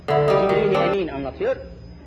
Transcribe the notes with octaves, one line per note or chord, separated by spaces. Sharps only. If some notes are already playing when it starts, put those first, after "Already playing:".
D3 E4
G3 D#4
D#3
C4 D4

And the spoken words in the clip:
Cibril-i Emin anlatıyor.